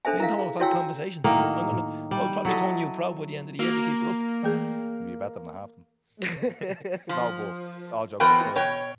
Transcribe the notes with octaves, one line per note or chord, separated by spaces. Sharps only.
D4 A4 C5 E5 G#5
E4 A#4 E5 F5
G#4
E4 F#4 C#5 G5 G#5 E6
A2 D#3 F#3 A#3
G3
F#3 E4 A4 D#5
A#3 F#4
E3 A3 G#4
F3
E3 B3 F#4 A#4 C5 G5
B2 C#5 G5